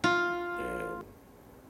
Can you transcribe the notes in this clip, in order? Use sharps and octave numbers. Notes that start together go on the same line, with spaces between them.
F4